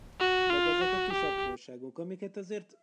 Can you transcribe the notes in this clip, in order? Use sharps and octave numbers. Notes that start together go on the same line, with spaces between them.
F#4
F4
F#4
G4